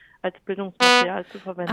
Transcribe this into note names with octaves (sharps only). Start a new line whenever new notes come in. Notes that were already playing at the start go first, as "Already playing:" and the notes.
B3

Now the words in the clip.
als Bildungsmaterial zu verwenden.